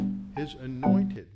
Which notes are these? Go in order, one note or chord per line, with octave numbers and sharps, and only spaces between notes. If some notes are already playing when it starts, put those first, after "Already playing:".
Already playing: A#2 G3 B3 D4
G5
A#2 G3 B3 D4 F#5